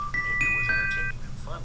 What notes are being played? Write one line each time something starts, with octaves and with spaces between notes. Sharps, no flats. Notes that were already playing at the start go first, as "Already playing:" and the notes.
Already playing: D6
B6
D#7
G6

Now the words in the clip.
if it was entertaining and fun.